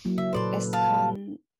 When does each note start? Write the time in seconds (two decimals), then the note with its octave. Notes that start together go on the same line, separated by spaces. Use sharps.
0.05 F#3 A#3 E4
0.18 C#3 E5
0.33 A#2 A4 B4 C5 D5 C6
0.73 F5 A5